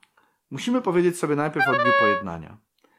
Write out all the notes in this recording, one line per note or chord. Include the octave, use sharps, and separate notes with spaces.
G5
F5
C#5
D5
C#5